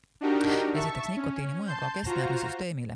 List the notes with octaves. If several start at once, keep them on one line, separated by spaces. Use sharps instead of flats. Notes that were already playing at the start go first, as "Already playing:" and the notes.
D4 D#4 F#4 G4 A#4
E5 A5 C#6
C#4
A5 C6 G6
F4 F#4 C5 A#5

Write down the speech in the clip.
Esiteks nikotiini mõjuga kesknärvisüsteemile,